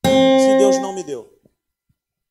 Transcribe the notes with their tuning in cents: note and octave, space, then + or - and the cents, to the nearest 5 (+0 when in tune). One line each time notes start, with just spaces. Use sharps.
C4 +25